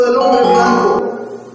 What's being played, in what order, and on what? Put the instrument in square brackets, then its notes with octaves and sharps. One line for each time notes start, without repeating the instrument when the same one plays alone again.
[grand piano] A3 [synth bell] F#5
[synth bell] G5
[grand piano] F#3 [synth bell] G#5
[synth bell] C#6
[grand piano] D4 [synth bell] C6